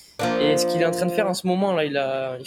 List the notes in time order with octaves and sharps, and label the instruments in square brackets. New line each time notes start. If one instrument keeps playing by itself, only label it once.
[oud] F3 A#3 D4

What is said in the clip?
Et ce qu'il est en train de faire en ce moment, là, il a, il